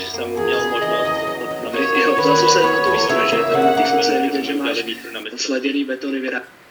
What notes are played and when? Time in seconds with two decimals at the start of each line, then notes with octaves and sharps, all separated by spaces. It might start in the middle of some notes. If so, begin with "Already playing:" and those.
Already playing: F#2 E4
0.14 A#3
0.36 E2 G#4
0.59 C#3
0.82 E3 D#5
1.05 E2
1.27 F#3
1.51 F#3
1.73 A#3 C#5
1.95 F#3
2.18 D#3 B4
2.41 F#3
2.63 B3 C#5
2.87 E2
3.09 C#3 E5
3.32 A#3
3.54 C#3 F#5
3.77 A#3